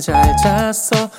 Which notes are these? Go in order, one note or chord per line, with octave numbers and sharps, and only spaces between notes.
G#5